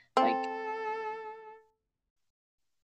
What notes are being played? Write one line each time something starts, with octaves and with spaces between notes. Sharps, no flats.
C4 A4